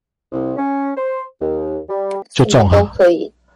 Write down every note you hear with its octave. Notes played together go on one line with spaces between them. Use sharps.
C2
C#4
C5
D#2
G3